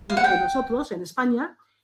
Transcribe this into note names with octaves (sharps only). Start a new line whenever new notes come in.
F5
F#5
G5